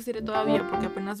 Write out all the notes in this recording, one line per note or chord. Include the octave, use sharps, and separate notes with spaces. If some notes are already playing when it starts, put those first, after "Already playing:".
D2
G4
D3 A3 D4
F4
D2 G4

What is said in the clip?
serie todavía, porque apenas